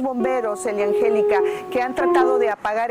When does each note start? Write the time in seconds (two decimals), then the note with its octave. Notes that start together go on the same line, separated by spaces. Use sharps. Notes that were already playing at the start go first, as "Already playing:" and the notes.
0.20 F#4
0.80 G#4
1.11 G#4
1.40 F#4
1.71 F#4
2.00 F4
2.21 G#4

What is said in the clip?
bomberos, Elia Angélica, que han tratado de apagar